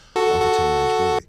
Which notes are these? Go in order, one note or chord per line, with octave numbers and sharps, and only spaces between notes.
F#4 A4
F#4 A4